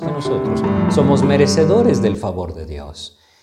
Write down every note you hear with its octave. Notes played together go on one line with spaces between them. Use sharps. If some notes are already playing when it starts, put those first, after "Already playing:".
E3
D3
C3
A2
G2
F2
G2
G2